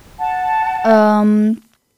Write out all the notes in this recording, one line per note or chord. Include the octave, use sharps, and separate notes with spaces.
F#5 A5